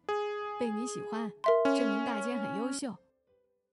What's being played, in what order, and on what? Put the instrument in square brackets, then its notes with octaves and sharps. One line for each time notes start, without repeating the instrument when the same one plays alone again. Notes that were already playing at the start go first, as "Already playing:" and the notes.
[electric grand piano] G#4
[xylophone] A#4 E5 C6
[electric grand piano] C#4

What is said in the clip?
：“被你喜欢，证明大坚很优秀。”